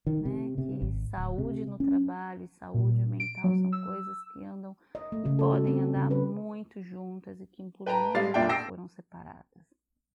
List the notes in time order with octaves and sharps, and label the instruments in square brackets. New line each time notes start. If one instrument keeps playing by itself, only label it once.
[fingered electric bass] D#3
C3
C3
G#1
D1
C3
C#4
[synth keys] A#2
D7
F#3
E6
[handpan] D#5
A3
C#3
A4
F#4
C4
C#4
C#3
B4
[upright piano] B4 G5 A5 A#5
G3 G#3 F5 A6 C7
F1 A#2 D4 E5 G5
G5 E6 A#6 C7 D7